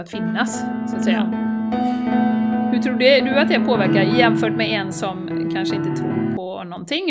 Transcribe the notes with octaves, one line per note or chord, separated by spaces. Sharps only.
A3
A3
B3
A3
A3
B3
A3
B3
B3
B3
A3
G#3
D3
E3
D3
E3
E3
D3
B2
A2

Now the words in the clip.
att finnas. Så att säga. Ja. Hur tror du att det påverkar jämfört med en som kanske inte tror på någonting